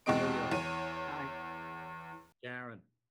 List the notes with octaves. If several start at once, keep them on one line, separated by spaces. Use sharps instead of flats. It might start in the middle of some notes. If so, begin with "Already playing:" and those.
E2 B2 G#3 C4 D#5 D7
E2 C#5 D#7